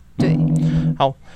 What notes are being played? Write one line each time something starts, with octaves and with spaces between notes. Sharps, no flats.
D#3 E3 B3 D4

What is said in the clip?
对，好，